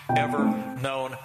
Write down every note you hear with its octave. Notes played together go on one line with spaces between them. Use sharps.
B2 G5
A3 C4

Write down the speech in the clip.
ever known